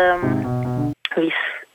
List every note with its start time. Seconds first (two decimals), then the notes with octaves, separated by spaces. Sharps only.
0.22 G#2 C3
0.44 B2
0.65 B2
0.77 D3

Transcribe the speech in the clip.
um, hvis